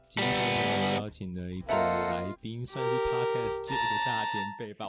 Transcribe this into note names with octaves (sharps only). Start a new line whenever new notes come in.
G3 B3
A#3 F4 A4 C5 D#5 E5 F#5 A#5
G4 A#4
A5 A#5